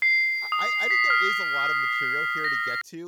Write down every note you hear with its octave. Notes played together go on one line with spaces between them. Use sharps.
C7
D#6
B6
F6
A#6